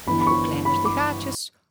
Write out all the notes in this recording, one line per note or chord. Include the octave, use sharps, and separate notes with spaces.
G1 G2 E3 B5
B5
C#6
B5
D6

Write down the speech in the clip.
Hoe kleiner de gaatjes,